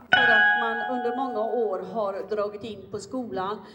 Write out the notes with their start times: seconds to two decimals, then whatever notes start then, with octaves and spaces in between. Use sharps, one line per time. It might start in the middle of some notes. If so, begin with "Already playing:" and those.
0.13 F#5 G#5